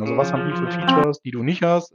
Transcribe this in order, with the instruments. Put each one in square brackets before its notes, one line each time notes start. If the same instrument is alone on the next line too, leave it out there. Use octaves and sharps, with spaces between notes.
[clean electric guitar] C#3
F3
F3
F3
F3
F3
[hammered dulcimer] C4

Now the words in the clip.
Also was haben die für Features, die du nicht hast?